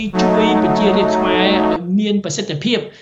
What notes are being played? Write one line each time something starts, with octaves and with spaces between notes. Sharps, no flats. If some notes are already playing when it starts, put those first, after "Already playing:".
F#3 A3 D#4